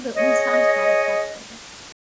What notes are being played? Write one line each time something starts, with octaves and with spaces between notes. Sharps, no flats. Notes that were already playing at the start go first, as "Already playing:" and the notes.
G#4 C#5 D#5